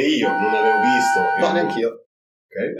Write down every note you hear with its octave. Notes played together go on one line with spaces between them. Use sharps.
G5 A#5 F#6